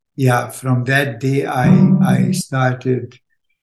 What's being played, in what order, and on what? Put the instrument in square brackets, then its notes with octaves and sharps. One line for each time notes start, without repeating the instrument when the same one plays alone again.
[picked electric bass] D3 F#3 G3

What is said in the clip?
yeah, from that day, I, I started